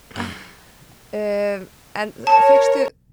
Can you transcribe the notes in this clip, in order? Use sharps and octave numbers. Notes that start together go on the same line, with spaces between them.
A#4 C#5 A5